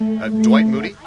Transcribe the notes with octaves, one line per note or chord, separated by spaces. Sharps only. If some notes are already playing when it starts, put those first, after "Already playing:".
Already playing: A3
A3